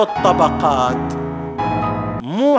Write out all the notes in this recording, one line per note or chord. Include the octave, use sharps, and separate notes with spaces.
G#5
E1 D#2 C#3 F#5 A#5
E2 C#3 E3
A#1 G#2 E3 G#5 B5
B5 D#6